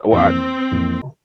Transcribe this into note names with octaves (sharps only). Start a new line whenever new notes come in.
F2 E3 A#3 C4 E4
F2 E3 A#3 E4